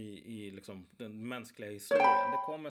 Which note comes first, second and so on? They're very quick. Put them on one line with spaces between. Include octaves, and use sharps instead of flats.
C#5 C5 G5 B5